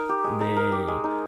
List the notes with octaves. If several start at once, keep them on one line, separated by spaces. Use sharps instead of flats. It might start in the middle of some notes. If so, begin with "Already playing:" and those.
Already playing: D#4 A#4
G4
G#3
D#4
A#4
G4
G#3
D#4